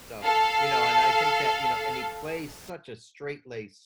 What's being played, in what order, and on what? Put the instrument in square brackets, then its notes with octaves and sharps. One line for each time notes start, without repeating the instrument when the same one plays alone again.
[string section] A4 F5